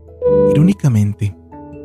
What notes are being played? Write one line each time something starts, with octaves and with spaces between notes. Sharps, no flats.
D2 D3 G3 B4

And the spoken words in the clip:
irónicamente,